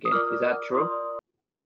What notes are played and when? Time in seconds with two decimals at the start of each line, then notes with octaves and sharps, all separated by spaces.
0.05 D#6
0.12 F4 A#4 D5 D6 F6
0.74 F4 A#4 D5 C6 D#6